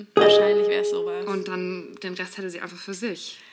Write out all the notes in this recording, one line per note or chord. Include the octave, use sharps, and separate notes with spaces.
G#4 D#5